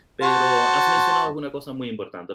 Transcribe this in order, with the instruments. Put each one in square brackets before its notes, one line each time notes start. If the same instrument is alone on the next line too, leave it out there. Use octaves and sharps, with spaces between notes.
[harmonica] F#4 C5 A5